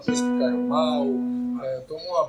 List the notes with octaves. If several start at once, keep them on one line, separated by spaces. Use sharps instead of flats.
B3 B4